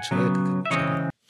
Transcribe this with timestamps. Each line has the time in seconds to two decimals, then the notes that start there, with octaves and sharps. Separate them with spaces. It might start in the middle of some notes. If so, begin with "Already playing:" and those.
Already playing: F#5 G#5
0.11 C#3 F#3 B3
0.66 E5
0.70 C#3 E3 G#3 C4 C#5 D#5